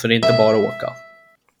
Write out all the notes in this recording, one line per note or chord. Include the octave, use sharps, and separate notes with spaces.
E5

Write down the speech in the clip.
Så det är inte bara åka.